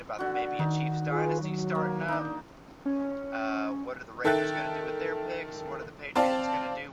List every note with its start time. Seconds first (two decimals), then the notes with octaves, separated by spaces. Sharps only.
0.19 D3 F#4
0.59 D#3 D#4
1.11 F4 G#4 B4
1.41 F#3
1.75 A#3
2.08 D4 D#4
2.86 C#4
4.24 D#3 A4 E5 G5 F#6 A6
6.15 C4 C5 D5 F5 A5